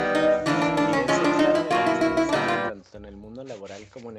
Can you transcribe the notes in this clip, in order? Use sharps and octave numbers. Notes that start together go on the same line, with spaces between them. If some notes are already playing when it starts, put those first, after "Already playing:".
Already playing: D#3 G3 B3
D#4
E3 G3 A#3 D4
D4
D4
C#4
A2 F3 G#3 C#4
D4
D#4
E4
B2 F#3 A#3 F4
E4
E4
E4
D4
A#2 G3 B3 D#4
F4